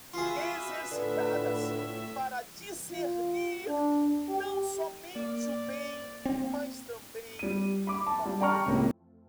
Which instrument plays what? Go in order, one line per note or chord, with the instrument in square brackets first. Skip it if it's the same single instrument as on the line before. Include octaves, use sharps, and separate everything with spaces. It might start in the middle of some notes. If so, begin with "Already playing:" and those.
[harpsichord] F4 G#4 [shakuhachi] F#4 [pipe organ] B4 E5
[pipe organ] A2 E5 [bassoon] D3 [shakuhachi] B4
[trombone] F4
D4
G4
[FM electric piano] A#3 [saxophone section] D5
[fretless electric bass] C4
[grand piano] G3 D#7
B5 D6
A5
G3
D5 G5 A5 A#5 C#6 F6
C#2 A2 C3 A#3